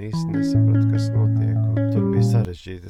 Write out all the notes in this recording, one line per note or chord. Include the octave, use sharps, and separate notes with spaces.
E3
C#4
A2
C#4
C#4
A2
A2
A2
C#4
G3
A#2